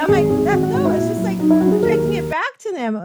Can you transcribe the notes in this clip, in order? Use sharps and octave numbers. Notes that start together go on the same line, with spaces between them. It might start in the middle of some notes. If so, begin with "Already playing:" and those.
G#1 G#4
G#1 G#4
G#1 F#4
F#4
G#2 F#4
E4
A#2
F#3
F#3 D#4
E4
F#3 F#4
G#4
D#2 A#4
D#2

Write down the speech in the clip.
it? I'm like, that no, it's just like projecting it back to them.